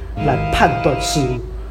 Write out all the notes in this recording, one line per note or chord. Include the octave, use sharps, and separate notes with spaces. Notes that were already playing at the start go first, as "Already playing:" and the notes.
G#2 D#3 D#4 E4 F5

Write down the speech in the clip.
来判断事物，